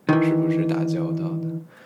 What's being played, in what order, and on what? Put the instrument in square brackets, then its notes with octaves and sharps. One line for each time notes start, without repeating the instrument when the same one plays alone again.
[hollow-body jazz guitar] D#3 E3